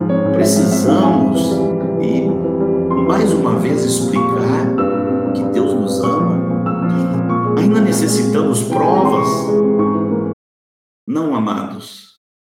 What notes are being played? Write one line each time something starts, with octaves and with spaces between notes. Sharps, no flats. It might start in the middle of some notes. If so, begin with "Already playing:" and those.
Already playing: G#2 F3
C4 C#5
G#2
G#2 E5
F3 E5
C4 E5
G#2 F5
F2 G#5
C3
E3
G3
F2
C3
E3
G3
F2
E3
G3
F2
F2 C6
E3
G3
F2
A#2
G3
C4
A#2
A#2 C#6
G3
C4
A#2
G2 E6
G3
C4
G2
G2
G3
C4
G2
A#2 C#6
F3
C4
A#2
A#2 E6
F3
C4
A#2
A#2 C#6
G#3
C4
A#2
A#2
G#3
C4
A#2
C3
E3 G5
G#3 G#5
A#5
C4 C6
C3 C#6
E3
G#3
C4
G#2 C#6
E3
A#3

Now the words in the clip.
precisamos, e mais uma vez explicar que Deus nos ama? Ainda necessitamos provas? Não, amados.